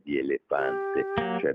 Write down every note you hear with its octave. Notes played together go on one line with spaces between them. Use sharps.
G4
F#3 A#3